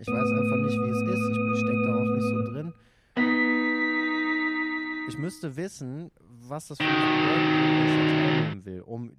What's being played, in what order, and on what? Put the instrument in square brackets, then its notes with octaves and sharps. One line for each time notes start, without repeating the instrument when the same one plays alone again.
[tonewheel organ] A2 B3 D#6
[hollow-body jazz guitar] B3 [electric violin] D#4 B6
[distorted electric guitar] D#3 F#3